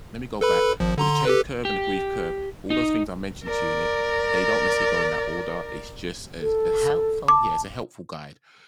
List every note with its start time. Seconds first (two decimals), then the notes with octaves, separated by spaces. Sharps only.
0.41 A4 B4 B5
0.80 G#1 F3
0.98 D3 A#5 C6
1.25 G4 A4 B4
1.65 G4
2.70 D#4
3.45 A#4 D5
6.41 A4
7.28 A5 D6